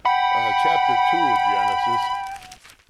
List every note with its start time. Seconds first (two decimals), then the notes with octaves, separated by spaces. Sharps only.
0.05 F#5 G5 B5